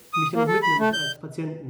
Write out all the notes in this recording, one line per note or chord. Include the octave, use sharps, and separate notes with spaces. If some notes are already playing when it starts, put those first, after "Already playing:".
D#6
A#3
A4
B5
A3
G6